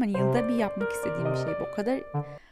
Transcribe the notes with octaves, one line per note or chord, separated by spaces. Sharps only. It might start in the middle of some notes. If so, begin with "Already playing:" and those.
C3 C5
D5
D5
A#4
D5
C3
D#5
D5
D3